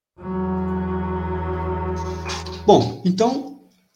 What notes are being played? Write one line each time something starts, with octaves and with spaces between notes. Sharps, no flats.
E2 F#3